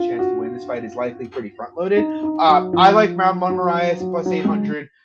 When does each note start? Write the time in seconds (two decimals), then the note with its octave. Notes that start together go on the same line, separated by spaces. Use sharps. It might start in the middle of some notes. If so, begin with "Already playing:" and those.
Already playing: F4
0.19 F#4
1.97 D#4
2.23 D#4
2.48 F#3
2.73 F3
3.50 F#3
4.00 F#3
4.26 F#3
4.45 G#3